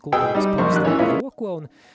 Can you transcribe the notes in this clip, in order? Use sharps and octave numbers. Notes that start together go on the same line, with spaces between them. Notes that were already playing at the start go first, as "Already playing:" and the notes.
B2 G#4 B4 G5 E6
G3 D#4
A#1 F2 B2 A#3 C5 C#6
A1 D#3 F#6
E3 C#4 C#5
G#3 A#3 B3 C#4 E4 F4